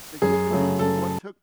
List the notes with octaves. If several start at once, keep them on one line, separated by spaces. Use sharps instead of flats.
F#2 G#4
C#3 F#3 A3
F#2 A4